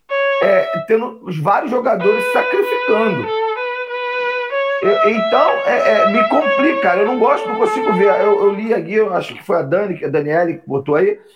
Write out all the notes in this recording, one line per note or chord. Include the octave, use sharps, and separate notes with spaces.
C#5
E5
B4
B4
A4
B4
B4
C#5
E5
E5
C#5
E5
C#5
C#5
A4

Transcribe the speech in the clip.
é, tendo vários jogadores sacrificando. Eu, então, é, é, me complica, cara. Eu não gosto, não consigo ver. Eu, eu, li aqui, eu acho que foi a Dani, a Daniele que botou aí,